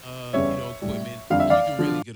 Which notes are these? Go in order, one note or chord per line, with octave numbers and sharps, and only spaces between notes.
E2 C#3 G3 C#5 E5
A2 G3
F2 D3 G3 F5
E5
D5 F5
D3 F3